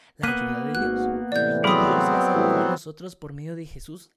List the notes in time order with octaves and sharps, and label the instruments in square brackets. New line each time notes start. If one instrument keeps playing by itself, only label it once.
[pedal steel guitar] A#3 B3 [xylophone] F#6 B6 D#7
[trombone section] G#1 F#4 [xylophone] F#6
[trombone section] A2 C3 E3 [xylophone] D5 G6
[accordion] F#3 B3 C4 [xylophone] G#4 D#6 [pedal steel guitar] D5 F5 B5
[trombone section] A2 E3 G3